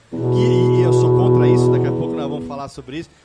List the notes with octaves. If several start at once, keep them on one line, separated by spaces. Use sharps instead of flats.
E2 B2